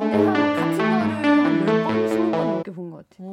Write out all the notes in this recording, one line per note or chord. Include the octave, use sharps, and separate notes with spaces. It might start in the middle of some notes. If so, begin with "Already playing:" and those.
Already playing: A3
G#2
D4
E3
A3
G#2
D4
E3
A3
A2
A2
E3